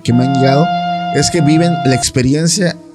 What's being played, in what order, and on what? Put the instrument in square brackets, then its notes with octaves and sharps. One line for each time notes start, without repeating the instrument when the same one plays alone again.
[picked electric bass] F3 [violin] F5
[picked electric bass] F3 [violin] F5
[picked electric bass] C#3